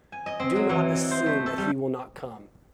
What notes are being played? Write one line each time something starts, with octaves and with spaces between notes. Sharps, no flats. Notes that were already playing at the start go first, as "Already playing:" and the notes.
G#5
D#5
C4
F#3
E3
D#5
C5
A3
A4
G3